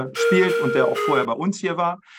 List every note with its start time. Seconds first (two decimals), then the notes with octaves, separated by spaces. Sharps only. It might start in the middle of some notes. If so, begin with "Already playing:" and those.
0.17 A#4
0.48 A#4
0.95 G#4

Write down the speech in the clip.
äh, spielt und der auch vorher bei uns hier war